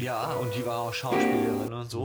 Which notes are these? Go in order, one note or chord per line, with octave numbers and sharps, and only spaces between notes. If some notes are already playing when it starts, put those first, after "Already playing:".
B4
A#3 C4 D4 F#4 G4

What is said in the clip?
Ja, und die war auch Schauspielerin und so.